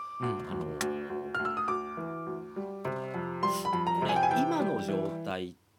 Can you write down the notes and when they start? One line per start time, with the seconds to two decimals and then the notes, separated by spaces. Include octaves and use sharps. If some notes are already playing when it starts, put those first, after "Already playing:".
Already playing: D6
0.22 D2
0.51 D2
0.81 D2
1.10 D2
1.34 D2 F6
1.45 E6
1.57 D#6
1.68 D2 D6
1.97 E3
2.26 D2
2.56 G3
2.85 C3
3.14 F2
3.43 G3 C6
3.65 B5
3.73 F2
3.87 A#5
4.02 C3
4.09 G#5
4.16 G5
4.23 G#5
4.31 E3 G5
4.60 G3
4.88 E3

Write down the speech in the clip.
うん、あのーこれ今の状態